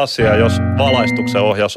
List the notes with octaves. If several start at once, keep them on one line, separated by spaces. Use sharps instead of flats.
F#2 A#2 D#5 G5
B3 A#5 C7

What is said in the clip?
asia, jos valaistuksen ohjaus